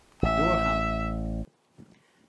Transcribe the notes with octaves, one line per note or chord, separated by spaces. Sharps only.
A1 E5